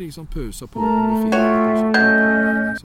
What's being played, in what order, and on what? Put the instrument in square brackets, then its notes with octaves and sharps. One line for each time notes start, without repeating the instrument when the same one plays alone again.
[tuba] A3 [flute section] A#4 A5 A#5
[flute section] F4 E5 G5 [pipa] F#4 C#5
[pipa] F#3 [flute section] C#4 D#5 [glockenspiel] G6